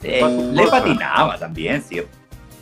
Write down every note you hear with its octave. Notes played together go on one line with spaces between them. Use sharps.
B2
E4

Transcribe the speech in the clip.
Eh, le patinaba también, sí